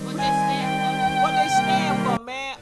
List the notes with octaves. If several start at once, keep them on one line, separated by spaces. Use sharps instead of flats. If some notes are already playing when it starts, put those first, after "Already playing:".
Already playing: D#3 G3 C4
G#5
G5
C3 D#3 G3 A#3